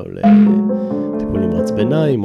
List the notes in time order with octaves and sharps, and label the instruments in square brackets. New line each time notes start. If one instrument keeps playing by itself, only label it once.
[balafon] G#3 [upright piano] A3
[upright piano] F#3
C4
D3
A3
A3
C4
F#3